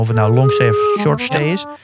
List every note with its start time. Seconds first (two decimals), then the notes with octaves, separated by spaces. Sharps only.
0.09 A4
0.41 G#4
0.97 G#3
1.06 A3
1.17 B3
1.28 C4
1.38 E4
1.43 D4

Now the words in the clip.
Of het nou longstay of shortstay ja. is.